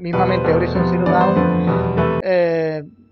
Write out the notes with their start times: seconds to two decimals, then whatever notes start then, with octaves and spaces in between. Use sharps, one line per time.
0.13 E2 B2 G3 B4
0.29 C5
0.44 E2 B2 A3
0.75 C3 F3 B3
1.05 G2 E3 G3 B3 D5
1.21 C5
1.36 F2 D3 F3 A3 B4
1.67 E2 B2 G3 B3
1.97 C3 E3 A3 B4